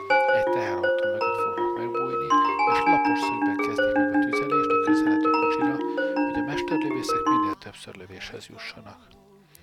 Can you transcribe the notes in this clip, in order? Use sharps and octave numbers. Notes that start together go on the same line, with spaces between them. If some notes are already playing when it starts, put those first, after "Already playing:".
Already playing: G4
C5 G#5
C5
F4
F4
C5
C5
A#4 A#5
A#4
F4
F4
A#4
A#4
D4 C6
G4 A#5
G#5
A#4 A#5
D4 G#5
D4 A#5
G4 A#5
D4
G#4
C5
D4
D4
G#4
A#4
A#4
D#4
D#4
A#4
A#5
A#4
D4
F4
C5
D4 A#5
D4
F4
D#4 A#5
G4
A#4
D#4 C6